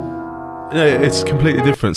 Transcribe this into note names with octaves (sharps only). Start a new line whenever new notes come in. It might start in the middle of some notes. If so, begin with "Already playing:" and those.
Already playing: E2 C3 E3 E4 F4
F#2 D#3
G#4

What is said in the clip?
Yeah, it's completely different.